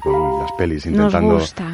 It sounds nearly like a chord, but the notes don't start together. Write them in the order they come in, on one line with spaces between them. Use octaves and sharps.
A#5 G4 B5 F5